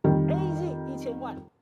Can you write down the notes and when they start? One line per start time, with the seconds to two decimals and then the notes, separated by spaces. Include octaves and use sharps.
0.04 F2 D#3 G3